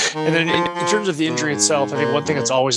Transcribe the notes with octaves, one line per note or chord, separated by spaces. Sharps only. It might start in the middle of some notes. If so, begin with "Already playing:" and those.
D#3
F3
F3
B2
G#2
G#2
A#2
F#2
A#2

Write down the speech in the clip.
And then in, in, terms of the injury itself, I think one thing that's always